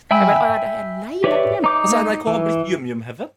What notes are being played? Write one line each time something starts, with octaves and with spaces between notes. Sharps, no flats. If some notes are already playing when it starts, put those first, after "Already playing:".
E5 G5 G#5 B5 E6
G4 B4 C#5 D5 E5
D#4 D6 G6
E3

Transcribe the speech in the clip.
Jeg bare, «Å, jeg er lei når jeg kommer hjem. Altså, NRK har blitt yum-yum-heaven.